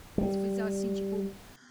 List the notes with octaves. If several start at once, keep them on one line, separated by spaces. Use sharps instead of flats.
G3